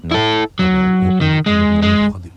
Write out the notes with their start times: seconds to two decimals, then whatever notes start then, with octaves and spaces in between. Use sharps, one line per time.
0.11 E4 A4
0.59 F#3
1.21 D#3
1.46 G#3
1.82 G#3